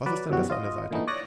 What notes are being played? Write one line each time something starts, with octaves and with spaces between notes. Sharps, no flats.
F#3 B4 D5
F#2 B2 E3 G3 F#4
F4 D#5
A#2 D3 E3 A3 B3 D#4
C#5 D5 D#6 F#6 A#6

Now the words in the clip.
Was ist denn besser an der Seite?